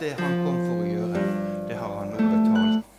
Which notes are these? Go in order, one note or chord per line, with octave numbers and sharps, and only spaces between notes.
F3
G2
A3
F#6